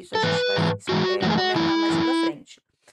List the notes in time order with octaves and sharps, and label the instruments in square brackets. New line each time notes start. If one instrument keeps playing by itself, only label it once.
[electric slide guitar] A4
G#2 E3 B4
G#2 E3 G#3
G#2 E3 G#3 F#4
F#2 E3 A3 F#4
G#4
F#4
F#2 E3 A3 E4
F#2 E3 A3